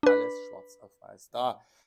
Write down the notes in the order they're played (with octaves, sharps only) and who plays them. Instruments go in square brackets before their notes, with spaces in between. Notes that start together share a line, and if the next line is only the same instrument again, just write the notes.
[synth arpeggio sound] D4 B4